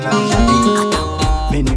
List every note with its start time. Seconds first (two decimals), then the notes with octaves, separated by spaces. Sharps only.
0.11 G#3 F4
0.30 F4
0.38 A#2
0.48 F#4
0.65 G#3
0.92 D#3
1.19 D#3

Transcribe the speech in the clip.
long shotty. Many